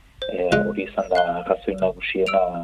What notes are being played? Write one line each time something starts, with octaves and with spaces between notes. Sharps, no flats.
C5
G#3 F4 F#6
F5 F#6 G7
E6 D7 F7